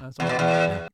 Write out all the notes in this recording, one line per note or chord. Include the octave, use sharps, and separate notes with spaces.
E2
B2
E2